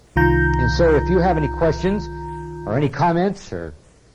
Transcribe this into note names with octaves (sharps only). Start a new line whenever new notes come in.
C2 D#3 F4 A#5 G6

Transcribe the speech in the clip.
And so if you have any questions or any comments or